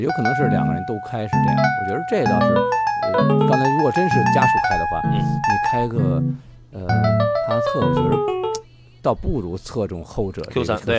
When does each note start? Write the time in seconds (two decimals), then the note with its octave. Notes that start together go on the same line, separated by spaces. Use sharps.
0.09 F#5
0.25 F#5
0.40 D3 G#3 B3
1.33 C#3 G#3 B3 A5
1.48 G#5
1.58 E5
1.64 F#5
2.26 B2 G#3 B3 G#5
2.41 D5
2.56 B4
2.72 A5
2.87 G#5
3.03 E5
3.14 B4
3.18 D3 G#3 B3 C#5
3.30 G#4
3.41 A4
3.53 G#5
3.65 A5
3.79 G#5
3.96 G#5
4.11 B2 F#3 A3 G#5
4.26 A5
4.42 A5
4.57 G#5
4.64 F#5
4.71 G#5
5.04 C#3 E3 A3
5.44 A5
5.50 G#5
5.66 A5
5.96 C#3 E3 B3
6.89 A2 F#3 A3 F#5
7.04 E5
7.20 D5
7.35 E5
7.51 D5
7.67 C#5
7.82 C#3 E3 B3 B4
7.97 A4
8.12 G#4
8.28 F#4
8.44 A4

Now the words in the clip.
有可能是两个人都开是这样，我觉得这倒是，呃，刚才如果真是家属开的话，嗯，你开个呃帕萨特，我觉得 倒不如侧重后者 Q 三